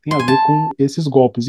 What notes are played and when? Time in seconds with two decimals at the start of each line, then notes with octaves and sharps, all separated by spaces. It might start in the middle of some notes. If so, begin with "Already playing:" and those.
0.11 C6
0.19 G#5
0.28 A5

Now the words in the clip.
tem a ver com esses golpes.